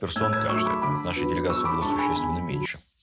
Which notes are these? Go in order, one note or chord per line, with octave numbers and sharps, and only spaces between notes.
A2 E6 G#6
E6 G#6
F#3 A3 C#6 E6
B5 D6
D3 B5 D6
F#3 B3 D4
B2 C#6 E6
B5 D6
G#3 D4 A5 C#6
G#5 B5
E2 G#5 B5
D3 F#3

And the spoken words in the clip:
персон каждая. В нашей делегации было существенно меньше.